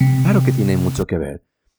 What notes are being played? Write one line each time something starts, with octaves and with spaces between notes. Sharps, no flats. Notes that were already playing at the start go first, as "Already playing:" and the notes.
C3